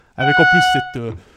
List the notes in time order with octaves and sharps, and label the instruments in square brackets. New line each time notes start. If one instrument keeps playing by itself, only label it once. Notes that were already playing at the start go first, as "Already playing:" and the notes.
[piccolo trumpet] F#5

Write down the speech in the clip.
avec en plus cette euh,